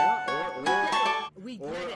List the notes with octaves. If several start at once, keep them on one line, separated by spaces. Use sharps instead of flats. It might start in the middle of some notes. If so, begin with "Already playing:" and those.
Already playing: F#5 A5
C#5
F#4 G#5 B5
A5 C#6
A4 D5